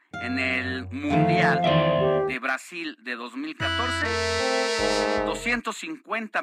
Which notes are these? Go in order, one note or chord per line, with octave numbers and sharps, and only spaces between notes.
F#2 F5
D3 D#3 F3 A3 F5
E2 D#3 C5 D5 E5
D#2 G4
F2 E4 F#6
A3 A#4 E5
C4
F#1 G#2
F1